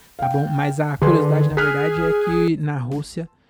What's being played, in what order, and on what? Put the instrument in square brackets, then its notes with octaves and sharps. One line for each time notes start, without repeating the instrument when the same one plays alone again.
[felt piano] F5 G5
[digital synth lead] D3 [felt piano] G#4 B4 C6
[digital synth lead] G#4 [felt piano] F6 F#6 B6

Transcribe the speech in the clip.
tá bom? Mas a curiosidade, na verdade, é que na Rússia